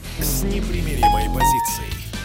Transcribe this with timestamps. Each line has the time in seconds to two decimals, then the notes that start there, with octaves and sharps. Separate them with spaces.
0.18 F1
1.03 G#5
1.40 A#5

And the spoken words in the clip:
с непримиримой позицией.